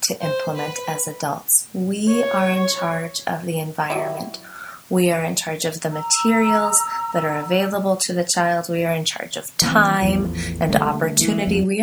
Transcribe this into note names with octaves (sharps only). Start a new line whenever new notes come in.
C5
B4
C#5
F#3 G3 E4
A#5 E6
E3 A#3 C4
A1 E2 G#2 F3
D3 G3 A3 A#3
E3 A#3
F2 F#3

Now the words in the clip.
to implement as adults. We are in charge of the environment. We are in charge of the materials that are available to the child. We are in charge of time and opportunity. We